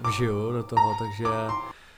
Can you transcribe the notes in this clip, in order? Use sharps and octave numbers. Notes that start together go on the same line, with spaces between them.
D6
A#5
D6
C6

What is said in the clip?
vžiju do toho, takže